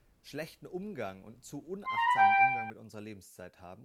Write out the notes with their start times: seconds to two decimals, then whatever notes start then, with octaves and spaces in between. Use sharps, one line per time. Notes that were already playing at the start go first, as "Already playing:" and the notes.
1.86 C6
1.97 A#5
2.07 B5
2.17 G5